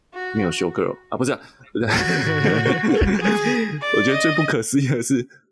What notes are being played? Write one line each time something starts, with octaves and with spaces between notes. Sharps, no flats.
F#4
F#4
G#4
D5
D#5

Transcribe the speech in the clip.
没有 show girl 啊，不是，不是，我觉得最不可思议的是，